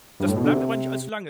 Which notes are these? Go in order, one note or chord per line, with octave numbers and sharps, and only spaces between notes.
G2
A2
B2
D3
C3